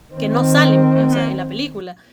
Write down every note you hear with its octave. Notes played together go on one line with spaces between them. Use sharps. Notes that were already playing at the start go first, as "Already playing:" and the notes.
D#3 C4